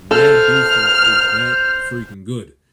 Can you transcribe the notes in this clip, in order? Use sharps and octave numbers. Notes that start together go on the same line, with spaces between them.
A4 C5 F6